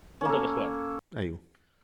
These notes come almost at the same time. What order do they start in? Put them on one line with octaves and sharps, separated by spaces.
C#4 A#3 A4